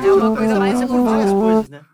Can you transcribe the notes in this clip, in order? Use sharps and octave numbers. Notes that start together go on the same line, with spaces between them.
G4
A3
A3
G3
B3
B3
A3
G3
A3